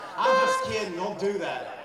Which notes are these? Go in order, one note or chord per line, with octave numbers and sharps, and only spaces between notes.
C5